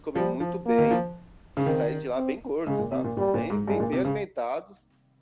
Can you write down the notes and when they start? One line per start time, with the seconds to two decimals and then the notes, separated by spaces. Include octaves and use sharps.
0.15 F3 G3
0.40 F3
0.66 A#3
0.78 D#3
0.91 F3
1.57 C#3
1.66 D#3 C4
2.17 C4
2.67 C#3 G#3
2.79 A#2
2.92 C3
3.04 A#2
3.17 A#2 G3
3.34 A#2
3.50 G#2
3.67 G2 G#3
3.80 A#2
3.93 C3
4.05 C#3